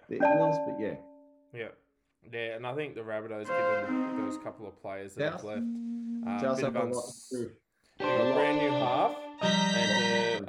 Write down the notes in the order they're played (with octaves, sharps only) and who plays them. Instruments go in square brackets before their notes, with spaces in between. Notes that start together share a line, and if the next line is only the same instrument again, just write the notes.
[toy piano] C#4 D5 A5
[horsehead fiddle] C5 F5
C4 D#4
[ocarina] A#3
[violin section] D4 [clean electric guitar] G4 C5
[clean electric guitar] F3 G3 D#5 [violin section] A#5 G6 B6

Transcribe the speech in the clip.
the Eels. But yeah, Yeah, yeah, and I think the Rabbitohs, given those couple of players that have left, uh, South bit have of a lot uns- they got lot brand new half, and Lot to prove.